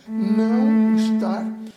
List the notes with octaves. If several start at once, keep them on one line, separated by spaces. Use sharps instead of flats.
A3